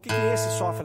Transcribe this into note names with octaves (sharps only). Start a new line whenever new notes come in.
A2